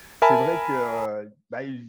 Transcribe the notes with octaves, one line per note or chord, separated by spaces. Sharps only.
A#4 E5 G#5 A5 B5